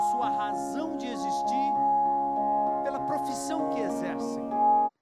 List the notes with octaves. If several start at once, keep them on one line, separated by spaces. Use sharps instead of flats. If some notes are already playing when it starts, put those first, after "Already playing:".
Already playing: G#3 F4
C#3
F4
C#3
C#4
G#3
C#3
F4
G#3
F4
C#3
C#3
D#3
A#3
A#3
G#4